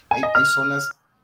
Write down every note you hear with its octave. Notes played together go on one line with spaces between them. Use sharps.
G#5
D#5
F6